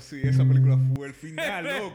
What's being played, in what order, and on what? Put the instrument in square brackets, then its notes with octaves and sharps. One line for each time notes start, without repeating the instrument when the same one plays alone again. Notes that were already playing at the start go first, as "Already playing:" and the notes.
[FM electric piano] C3